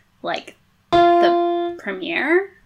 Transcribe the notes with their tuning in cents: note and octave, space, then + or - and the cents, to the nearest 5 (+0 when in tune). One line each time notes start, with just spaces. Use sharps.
F4 -20